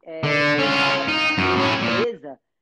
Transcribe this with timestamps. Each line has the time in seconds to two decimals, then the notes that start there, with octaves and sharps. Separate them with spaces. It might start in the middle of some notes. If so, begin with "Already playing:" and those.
0.24 D3
0.58 C#4 F4
1.08 D#4
1.38 F#2
1.56 A2 C#4
1.83 A#2